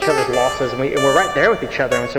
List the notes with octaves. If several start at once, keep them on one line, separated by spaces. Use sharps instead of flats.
G4
A4
G#4
D5
D5
C#5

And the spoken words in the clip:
each other's losses, and, we, and we're right there with each other, and so